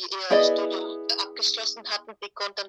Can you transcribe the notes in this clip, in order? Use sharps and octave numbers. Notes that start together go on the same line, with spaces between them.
B3 E4 G#4 D5 D#5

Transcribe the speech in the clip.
ihr Studium abgeschlossen hatten. Die konnten